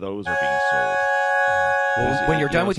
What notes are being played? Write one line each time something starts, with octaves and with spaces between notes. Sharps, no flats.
C#5 F#5 G#5